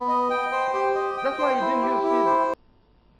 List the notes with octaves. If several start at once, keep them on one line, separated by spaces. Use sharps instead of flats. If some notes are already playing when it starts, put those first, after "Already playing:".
Already playing: B3
D#5
G5
C5
G4
D#5
G5
C5
E4
G4
E4
C5